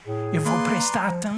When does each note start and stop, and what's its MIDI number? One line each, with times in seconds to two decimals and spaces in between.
0.06 0.42 45
0.06 0.73 68
0.45 0.82 58
0.45 0.99 71
0.45 0.99 74
0.45 0.99 84
0.78 1.11 82
1.06 1.22 53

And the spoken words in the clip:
eu vou prestar